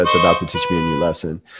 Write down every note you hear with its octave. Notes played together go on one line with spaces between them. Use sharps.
C5 D#5 C#6
B4